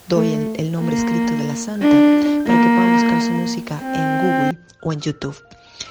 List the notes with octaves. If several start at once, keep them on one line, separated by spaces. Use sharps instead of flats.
A3
A#3
D4
A#3
C4